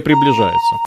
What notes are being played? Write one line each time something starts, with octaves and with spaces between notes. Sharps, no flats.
A#5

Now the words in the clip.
приближается,